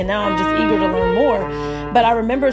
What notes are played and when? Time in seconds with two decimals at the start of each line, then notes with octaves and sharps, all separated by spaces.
0.21 D#4
0.94 A#4
1.38 D3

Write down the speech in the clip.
and now I'm just eager to learn more. But I remember